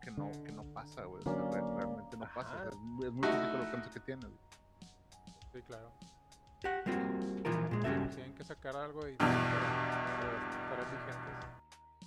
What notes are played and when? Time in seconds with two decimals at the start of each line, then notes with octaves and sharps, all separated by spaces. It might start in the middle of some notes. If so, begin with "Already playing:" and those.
0.17 D3
1.26 D3 F#3 A#3 C#4 D5
3.23 A3 D#4 E4 F#4
6.64 G4 F#5
6.86 G3 A#3 C4 F4 F#4
7.45 A#2 E3 F3 F4 A#4
7.71 A#2 G#3
7.84 G2 C#3 C#4 F#4 A4 E5
9.20 A#1 E2 G2 B2